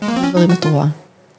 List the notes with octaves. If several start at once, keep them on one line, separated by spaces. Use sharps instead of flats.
G#3
A#3
C4
C#4
D#4
F#4
F4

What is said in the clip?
איזה דברים את רואה?